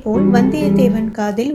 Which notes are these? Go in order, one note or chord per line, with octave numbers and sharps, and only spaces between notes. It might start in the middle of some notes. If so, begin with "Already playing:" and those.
E3 G3 F#4
C3 A4
E3 G3 G#4